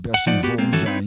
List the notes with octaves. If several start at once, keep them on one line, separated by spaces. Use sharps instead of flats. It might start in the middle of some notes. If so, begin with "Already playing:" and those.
F#5
F3 D#4 D5 F#5
B3 F#4 G4
G#3 A#3 C4
D#3 E3 C#4 F#4 A4
C4 D#4 B4 C#5